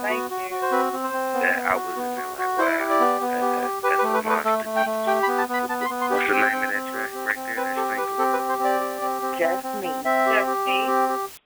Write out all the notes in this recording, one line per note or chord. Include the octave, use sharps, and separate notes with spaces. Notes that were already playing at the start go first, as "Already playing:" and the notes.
Already playing: B3
F#4
F#4
F#4
C5
C4 B4
C4
C5
C4
B3
B3
F#4
B3
F#4
F#4
E4 C5
G4
D5
B3
B3
G4
G4
G4 B4
B4
A3
B4
A3
B4
A3 A4
A3
G5
A3
G4 G5
B5
B3
A5
B3 B5
B3 A5
B5
C6
B3
C6
G4
B5
C4 G5
C4
C4
G4
C4
C4
C4 B4
G4 A4
G4 B4
C4 A4
B4
G4
C5
C4
D5
G4
C4
C4
C4
C4
C4
C4 E5
G4
G4
C4
G4
G4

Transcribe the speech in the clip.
thank you. That I was in there like, wow, that, that, that's a monster beat. Wh- wh- What's the name of that track right there? That single? Just me. Just me.